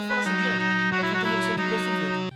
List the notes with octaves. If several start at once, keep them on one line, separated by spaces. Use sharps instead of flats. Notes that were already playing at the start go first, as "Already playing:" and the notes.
Already playing: G#3
B4
F#3 D#4
D#4
F#3 F#4
E4
F#4
E4
F#3 D#4